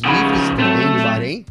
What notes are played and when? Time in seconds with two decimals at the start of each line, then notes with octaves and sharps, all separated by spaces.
0.06 C#3 F3 F#5 B5
0.59 F#3 A3 C4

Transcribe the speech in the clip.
livres também no Bahrein.